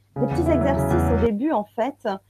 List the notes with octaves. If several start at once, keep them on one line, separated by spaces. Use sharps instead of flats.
C#3
E2
E4
F#3
C#3
E2
F#3